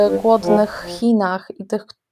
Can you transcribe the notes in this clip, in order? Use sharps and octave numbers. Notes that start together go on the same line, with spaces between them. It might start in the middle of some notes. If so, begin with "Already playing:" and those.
G2
F3
G#3
F3